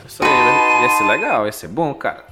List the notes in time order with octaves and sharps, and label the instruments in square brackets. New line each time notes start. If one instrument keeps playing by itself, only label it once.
[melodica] D#4 C6 [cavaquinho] F#4 B4 [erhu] A5 [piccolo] D#7